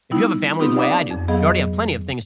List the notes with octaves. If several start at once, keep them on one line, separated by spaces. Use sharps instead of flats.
G3 B3 D#4 E4
B3 C4 D#4 F4 G4 B4
D5 F5 F#5 B5 D6 D#6
F2
F#3 B3 G#4 D#5 F5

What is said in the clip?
If you have a family the way I do, you already have plenty of things